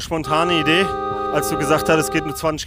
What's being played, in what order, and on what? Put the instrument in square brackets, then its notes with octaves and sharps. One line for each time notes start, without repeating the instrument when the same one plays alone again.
[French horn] G#2 [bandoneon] G4 [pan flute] D#6